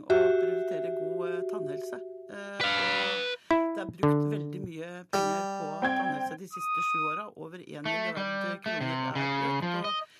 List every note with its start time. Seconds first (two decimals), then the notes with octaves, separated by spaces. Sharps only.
0.10 F#4 G4 E5
2.61 B4 F5
3.51 E4
4.03 D3
5.13 G3
5.82 C4 G5 G#6
6.53 D#6
7.85 A3
8.17 G3
8.66 A3
8.81 C3
9.15 C#3
9.62 F3
9.84 D#5